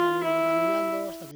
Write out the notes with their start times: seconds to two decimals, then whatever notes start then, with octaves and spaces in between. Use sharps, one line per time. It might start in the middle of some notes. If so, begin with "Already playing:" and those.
Already playing: F4
0.25 E4